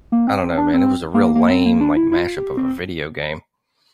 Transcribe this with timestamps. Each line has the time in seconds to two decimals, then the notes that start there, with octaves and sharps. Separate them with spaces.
0.12 A#3
0.28 C4
0.43 C4
0.58 D4
0.74 C4
1.14 A#3
1.35 A#3
1.50 C4
1.66 A#3
1.81 D4
1.96 E4
2.12 E4
2.16 F4
2.37 G4
2.57 C4